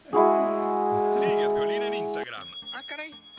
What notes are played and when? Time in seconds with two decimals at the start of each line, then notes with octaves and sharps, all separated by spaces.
0.13 G#3 E4 F#4 G#4